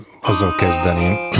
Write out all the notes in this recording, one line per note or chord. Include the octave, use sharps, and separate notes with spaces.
D4 D#4 B5 C6 D#7
C4 D#7 E7
F3 G#5 D7